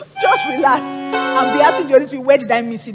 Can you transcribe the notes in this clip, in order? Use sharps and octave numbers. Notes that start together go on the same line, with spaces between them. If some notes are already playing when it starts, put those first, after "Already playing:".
G5 G#5
C#4 F#4
A4 C5 F#5